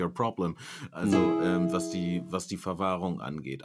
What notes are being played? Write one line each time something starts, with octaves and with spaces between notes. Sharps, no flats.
E4 G#4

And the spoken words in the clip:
Your Problem. Also mhm. ähm, was die was die Verwahrung angeht.